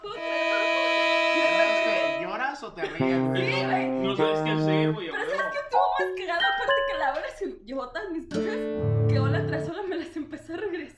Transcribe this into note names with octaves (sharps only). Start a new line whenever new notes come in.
E4 D#5
C3
D#3
C#6 G6
E5 F#5 G#5 A#5
F#4
G5 G6 A#6 G7
C#5 C6 G#6 A6 F#7
A3 D4
F2 A2 D3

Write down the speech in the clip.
puedo creer, no lo puedo creer. Y de ¿Sabes repente. qué? ¿Lloras o te ríes, güey? Sí, No, güey. No sabes qué hacer, güey. Pero. ¿sabes qué estuvo más cagado? Aparte que la ola se llevó todas mis cosas, que ola tras ola me las empezó a regresar.